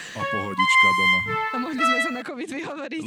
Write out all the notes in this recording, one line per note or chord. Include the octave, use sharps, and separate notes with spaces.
C#5
C6
A4
E5